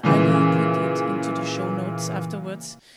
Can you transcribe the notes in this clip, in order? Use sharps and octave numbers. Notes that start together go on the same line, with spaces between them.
A#2 C#3 E3